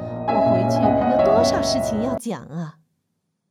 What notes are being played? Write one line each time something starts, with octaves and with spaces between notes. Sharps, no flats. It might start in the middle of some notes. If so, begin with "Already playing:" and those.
Already playing: A#1 A#2 D#5
A#3
C#4 E5 G#5
A#2
C#4
G#5
C#2 D#5 F#5
C#2 D#5 F#5
F#3 C#5 E5
C#2